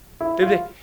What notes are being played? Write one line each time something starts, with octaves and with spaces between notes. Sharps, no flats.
E4
F4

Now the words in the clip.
对不对？